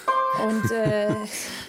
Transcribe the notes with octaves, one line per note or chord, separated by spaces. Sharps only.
C5 C6 D6